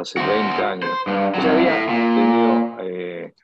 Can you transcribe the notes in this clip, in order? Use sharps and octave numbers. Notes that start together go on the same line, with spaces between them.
F#4 C5
C5
G2
C2 F#3
A2
A#2